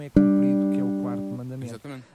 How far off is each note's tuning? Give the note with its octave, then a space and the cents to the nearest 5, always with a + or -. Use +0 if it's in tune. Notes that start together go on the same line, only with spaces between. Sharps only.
G3 +0 D4 +0